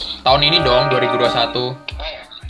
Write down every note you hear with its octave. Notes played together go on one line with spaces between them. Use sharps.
D4 D#4 G4